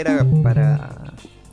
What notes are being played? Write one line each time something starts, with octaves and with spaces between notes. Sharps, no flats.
C#4
C3
D#3
B2
D3